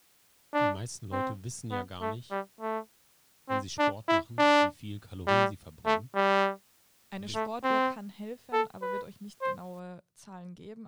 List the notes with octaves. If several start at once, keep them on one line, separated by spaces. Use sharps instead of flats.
D4
C4
B3
A3
G3
A3
C4
D4
E4
D4
G3
A3
G3
A3
C4
A4
B4
C5